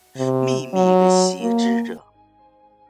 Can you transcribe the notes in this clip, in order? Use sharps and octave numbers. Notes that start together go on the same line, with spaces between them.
C3
F#3
A#3